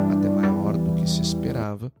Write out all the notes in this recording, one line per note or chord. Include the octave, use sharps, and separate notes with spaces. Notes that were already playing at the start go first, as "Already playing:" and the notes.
Already playing: G2 E3 G3 D4
E2 E3 G3